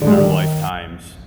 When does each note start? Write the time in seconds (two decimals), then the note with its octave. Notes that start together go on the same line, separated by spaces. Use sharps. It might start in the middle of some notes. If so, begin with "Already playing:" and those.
0.02 D3
0.07 G#3
0.12 G3
0.18 D3
0.23 D#3